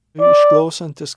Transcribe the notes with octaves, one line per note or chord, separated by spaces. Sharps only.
D5